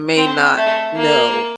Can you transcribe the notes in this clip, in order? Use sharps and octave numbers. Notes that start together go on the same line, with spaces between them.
C4
A3
A#3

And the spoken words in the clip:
may not know,